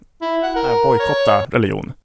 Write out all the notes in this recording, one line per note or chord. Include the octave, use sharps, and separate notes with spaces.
E4
F#5
A#4
C#5